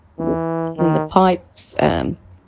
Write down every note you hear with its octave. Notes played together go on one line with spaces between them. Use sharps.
E3
D#3